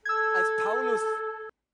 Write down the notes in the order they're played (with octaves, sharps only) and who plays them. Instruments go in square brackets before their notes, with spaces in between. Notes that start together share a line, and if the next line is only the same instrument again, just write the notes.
[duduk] A4 [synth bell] E6 G#6